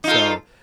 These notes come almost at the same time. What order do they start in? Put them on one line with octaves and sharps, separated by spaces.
D#4 F4 A4